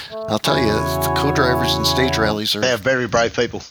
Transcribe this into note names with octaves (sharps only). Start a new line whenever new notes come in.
A3
E2 C#3 E4 F#4 C#5 G#5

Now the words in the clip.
I'll tell you, the co-drivers in stage rallies are They are very brave people.